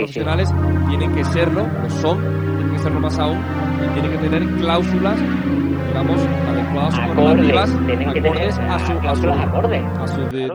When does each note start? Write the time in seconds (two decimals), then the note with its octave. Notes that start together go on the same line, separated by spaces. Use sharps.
0.13 F2 C#3 F3 D4
0.46 D#4
0.78 D#4
1.11 E4
1.43 G2 D#3 G3 D#4
1.76 C#4
2.73 F2 C3 D#3 C#4
3.06 C4
3.38 D4
3.71 D4
4.03 E2 B2 F#3 D#4
4.68 D4
5.00 C#4
5.32 F2 C#3 E3 C4
5.65 C4
5.98 C#4
6.62 F2 C3 E3 G3
6.95 C4
7.28 B3
7.92 E2 B2 F#3
8.25 B3
8.57 B3
9.22 F#2 D3 F3
9.55 A#3
9.88 A#3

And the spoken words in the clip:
profesionales tienen que serlo, lo son, tienen que serlo más aún y tienen que tener cláusulas, digamos, adecuadas o correlativas, Acordes, tienen que acordes tener a su, a su, acordes. a su de- Claro.